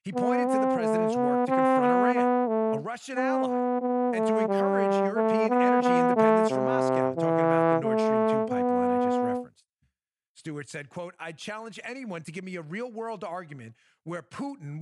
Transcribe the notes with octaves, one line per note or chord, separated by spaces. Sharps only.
B3
C4
A3
B3
C4
B3
B3
A3
C4
B3
B3
A3
G3
A3
B3
B3
A3
C3
E3
A3
B3